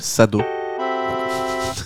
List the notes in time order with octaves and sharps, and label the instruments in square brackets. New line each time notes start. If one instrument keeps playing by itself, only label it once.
[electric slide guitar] F#4 G4 A4 [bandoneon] D#5
[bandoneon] C4 E5 B5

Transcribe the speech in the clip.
Sado.